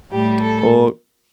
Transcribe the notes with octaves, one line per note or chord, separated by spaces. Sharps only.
A2 G3 G4
A4